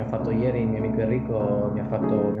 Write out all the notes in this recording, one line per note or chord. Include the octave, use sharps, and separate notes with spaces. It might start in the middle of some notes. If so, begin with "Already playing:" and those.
Already playing: C#2 B2 A3
C#2 B2 A3
C#2 B2 A3
C#2 B2 A3
C#3 F#3 A3 D#4 G#4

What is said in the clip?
ha fatto ieri il mio amico Enrico, mi ha fatto, mi